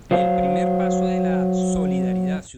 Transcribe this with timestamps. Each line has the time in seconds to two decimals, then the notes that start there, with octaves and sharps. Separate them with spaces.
0.11 F#3 C5 F5